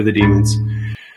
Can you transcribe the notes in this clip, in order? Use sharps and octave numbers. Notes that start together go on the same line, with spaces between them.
D2 A2 G#3 D4 B5 A6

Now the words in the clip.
of the demons.